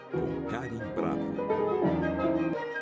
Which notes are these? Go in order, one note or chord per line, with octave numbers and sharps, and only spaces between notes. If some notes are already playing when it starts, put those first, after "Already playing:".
D#2 C#3 E3 B3 F#4
F#2 E3 G#3 B3
B4
A4
G#4
F#4
E2 D#3 F#3 C#4 E4
D#4
E4